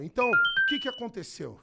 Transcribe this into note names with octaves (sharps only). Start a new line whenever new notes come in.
D#7
F6
G7
G6
F#7